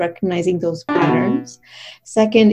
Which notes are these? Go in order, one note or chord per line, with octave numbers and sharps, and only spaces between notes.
D4
F3
D3
B2